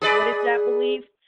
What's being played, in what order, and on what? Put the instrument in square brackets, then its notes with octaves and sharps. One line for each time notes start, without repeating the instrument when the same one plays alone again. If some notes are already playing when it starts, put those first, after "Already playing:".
[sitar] G#4 B4 D5